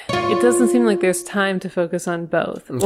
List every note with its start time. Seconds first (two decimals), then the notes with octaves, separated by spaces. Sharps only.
0.09 F4 C#5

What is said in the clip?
it doesn't seem like there's time to focus on both, or Okay.